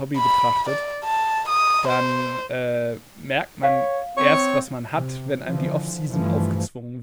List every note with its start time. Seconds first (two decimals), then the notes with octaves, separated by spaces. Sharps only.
0.18 B5
0.69 D5
1.04 A5
1.49 D#6
1.87 C5
3.63 C#5 F5
4.17 C4 C#5 C#6
4.93 C3
5.45 D3 E3 F3
6.11 G2 E3 F3 A3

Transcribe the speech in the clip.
Hobby betrachtet, dann äh, merkt man erst, was man hat, wenn einem die Off-Season aufgezwungen